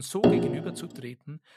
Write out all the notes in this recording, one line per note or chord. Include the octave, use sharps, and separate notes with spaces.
A#1